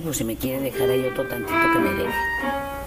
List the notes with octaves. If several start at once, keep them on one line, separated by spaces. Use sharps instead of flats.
G4
G4
E4
G3
A#5
C#4